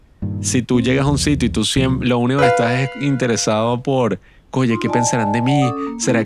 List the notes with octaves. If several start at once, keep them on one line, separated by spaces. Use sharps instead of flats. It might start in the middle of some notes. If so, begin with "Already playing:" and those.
G2 A#2 D#3
D#1 C4
B1 E2
C#2 A#2 F3 F#3
B4 F5
D#4 F4 C6
D5 D#5 G#5 A5
D5 F#5
C#4 A4 D6 D#6
A#3
A3 C4 E4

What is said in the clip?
si tú llegas a un sitio y tú siempre, lo único que estás es interesado por, oye, ¿qué pensarán de mí? ¿Será